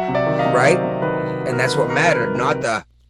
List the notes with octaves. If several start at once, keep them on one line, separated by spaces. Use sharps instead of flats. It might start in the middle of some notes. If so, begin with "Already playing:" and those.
Already playing: F#3 E5 F#5
C3
D5 E5
D#3
D#5 F5
C3
F#3 C5 D5
C3
D#3 B4
C3
F#3
A#4
C3
B4
D#3
A#4
C3
A#4
F#3 B4
C3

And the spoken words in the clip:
right? And that's what mattered, not the